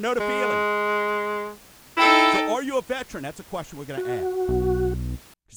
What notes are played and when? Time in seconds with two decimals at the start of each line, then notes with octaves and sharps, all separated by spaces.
0.20 G#3
1.97 D#4 E4 A4 G5
3.97 F#4
4.48 B1